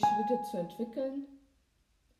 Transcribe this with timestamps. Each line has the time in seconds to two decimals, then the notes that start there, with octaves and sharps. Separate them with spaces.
0.03 G#5